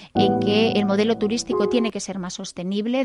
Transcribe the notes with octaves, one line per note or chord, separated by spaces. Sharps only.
A1 G3 B3 F#5
F#4 G#4 C6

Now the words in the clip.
en que el modelo turístico tiene que ser más sostenible.